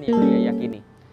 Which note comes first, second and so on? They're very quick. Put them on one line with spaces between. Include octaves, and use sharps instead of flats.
A#3 A4 G3 C#4